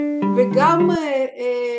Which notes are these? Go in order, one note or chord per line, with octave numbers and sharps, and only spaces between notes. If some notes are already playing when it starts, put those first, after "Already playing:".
Already playing: D4
G3
D#3
G3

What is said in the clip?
וגם